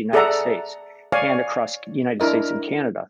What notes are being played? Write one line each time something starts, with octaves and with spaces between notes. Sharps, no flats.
G#4 A4 D5 E5 F#5 A#5
C#5 D5 F5 G#5
D4 E4 A#4 D#5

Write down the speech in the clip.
United States and across the United States and Canada,